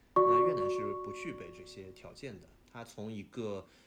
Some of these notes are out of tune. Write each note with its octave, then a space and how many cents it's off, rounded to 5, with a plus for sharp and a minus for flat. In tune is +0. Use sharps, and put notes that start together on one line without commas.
F#4 -10 D5 +0 C#6 +0